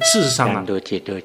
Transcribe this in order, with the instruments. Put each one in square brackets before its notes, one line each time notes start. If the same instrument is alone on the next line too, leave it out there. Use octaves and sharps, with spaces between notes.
[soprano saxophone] E5